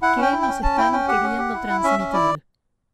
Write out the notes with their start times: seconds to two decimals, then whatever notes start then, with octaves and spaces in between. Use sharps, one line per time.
0.02 E4 F#5
0.17 C#4
0.22 G5
0.32 E4
0.42 G5
0.48 C#4
0.62 C#4 A5
0.77 E4 G5
0.92 C#4 G5
1.08 G4 F#5
1.23 C#4
1.38 G4
1.53 E4
1.69 E4
1.83 C#4 E5
1.99 C#4
2.13 E4 D5